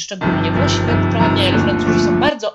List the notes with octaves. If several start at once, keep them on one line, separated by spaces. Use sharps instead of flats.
G1 F2 C3 D#3 A5
G1 F2 C3 D#3
G1 F2 C3 D#3
G1 F2 C3 D#3 A#5
D#2 D3 F3 A3
D#2 D3 F3 A3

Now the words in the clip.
szczególnie, Włosi my trochę mniej, ale Francuzi są bardzo